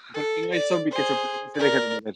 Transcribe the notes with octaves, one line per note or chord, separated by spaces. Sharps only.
A4
D5
G#4 C5
A#4 D5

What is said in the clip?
Porque no hay zombie que se, no se deje de mover.